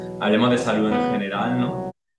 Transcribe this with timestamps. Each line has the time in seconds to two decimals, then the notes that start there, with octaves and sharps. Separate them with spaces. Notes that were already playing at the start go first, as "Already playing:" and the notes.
Already playing: E2 B2 F#3
0.47 E2 C#3 F#3 C4
0.90 B3
1.33 C2 B2 F#3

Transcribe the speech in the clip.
hablemos de salud en general, ¿no?